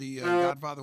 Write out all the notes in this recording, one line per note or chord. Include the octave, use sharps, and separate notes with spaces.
F3